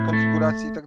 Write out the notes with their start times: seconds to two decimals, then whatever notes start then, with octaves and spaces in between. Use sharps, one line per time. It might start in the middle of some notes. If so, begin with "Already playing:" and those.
Already playing: A2 C4 E4
0.13 A3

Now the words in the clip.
konfiguracji i tak